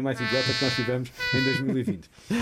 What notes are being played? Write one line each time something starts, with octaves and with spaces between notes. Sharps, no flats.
A3
B4